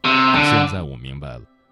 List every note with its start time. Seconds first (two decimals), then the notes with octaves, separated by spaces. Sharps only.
0.05 C3
0.34 D3